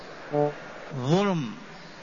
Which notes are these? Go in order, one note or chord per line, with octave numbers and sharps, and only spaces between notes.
D3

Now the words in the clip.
ظلم.